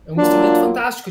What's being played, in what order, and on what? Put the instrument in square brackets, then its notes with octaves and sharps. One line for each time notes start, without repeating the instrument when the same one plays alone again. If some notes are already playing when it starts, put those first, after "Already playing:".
[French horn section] F#3 A#3 F4 [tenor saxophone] D4